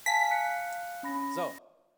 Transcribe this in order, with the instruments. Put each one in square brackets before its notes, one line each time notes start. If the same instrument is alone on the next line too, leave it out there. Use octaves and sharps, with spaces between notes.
[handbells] F5 G#5 A5 [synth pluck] B6
[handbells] F5 F#6 C#7
C#4 B5 A#6